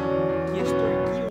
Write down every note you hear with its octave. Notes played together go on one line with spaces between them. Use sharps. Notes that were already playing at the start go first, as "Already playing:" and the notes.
Already playing: E2 D3 F#3 C#4 D4
E2
E2
F#3
B3
B2 C#4
F#1
F#2